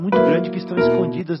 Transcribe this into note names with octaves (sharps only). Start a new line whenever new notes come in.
F#3 A#3 E4 B4
B2 A#3 E4 A#4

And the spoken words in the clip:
muito grande que estão escondidas